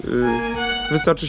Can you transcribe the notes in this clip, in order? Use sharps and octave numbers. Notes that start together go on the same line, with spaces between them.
A#3 G#5
F#5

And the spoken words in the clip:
Y, wystarczy